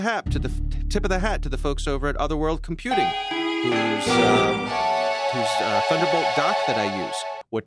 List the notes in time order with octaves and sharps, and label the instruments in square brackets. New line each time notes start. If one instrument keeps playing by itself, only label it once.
[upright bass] D1 D3
[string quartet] G#4 [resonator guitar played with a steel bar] G5
[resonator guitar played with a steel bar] E4
[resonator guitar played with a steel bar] C4 [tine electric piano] D4 G#5
[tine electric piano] A#1 F3 G3 [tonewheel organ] B3 A#4 [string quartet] G4 D6
[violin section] A4 C#5 E5 F#5 G#5 A5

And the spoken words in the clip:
hat to the tip of the hat to the folks over at Otherworld Computing, whose um, whose uh, Thunderbolt dock that I use. What